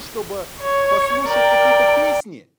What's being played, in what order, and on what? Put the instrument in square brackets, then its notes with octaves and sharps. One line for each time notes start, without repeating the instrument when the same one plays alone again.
[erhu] C#5
[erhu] A#4 [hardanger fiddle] D5 G5